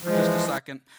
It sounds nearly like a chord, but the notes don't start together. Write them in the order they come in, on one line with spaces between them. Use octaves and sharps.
F3 G#3 E3